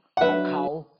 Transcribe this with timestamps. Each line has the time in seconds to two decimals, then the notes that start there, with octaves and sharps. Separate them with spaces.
0.17 F#5
0.21 F#3 D4 F#4 B4 E5